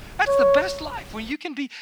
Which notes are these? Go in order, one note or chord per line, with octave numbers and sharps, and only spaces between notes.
C#5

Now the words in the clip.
That's the best life when you can be.